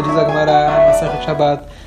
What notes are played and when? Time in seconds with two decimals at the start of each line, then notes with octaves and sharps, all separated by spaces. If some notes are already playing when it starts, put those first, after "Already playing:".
Already playing: F#3 A3 D4
0.09 E4 E5
0.29 G#4 G#5
0.48 F#4 F#5
0.68 F#3 A3 D4 E4 E5
0.87 D4 D5
1.07 B3 B4
1.27 E4